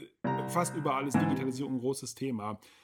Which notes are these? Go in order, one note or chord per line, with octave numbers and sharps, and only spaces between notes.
C2 A#5
G#2 E3
C3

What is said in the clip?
fast überall ist Digitalisierung ein großes Thema.